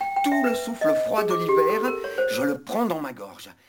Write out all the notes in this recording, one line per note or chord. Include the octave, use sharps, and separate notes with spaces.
G5
G5
E5
B4
D#5
G#4
D6
G4
A4
A#4
C#5
C5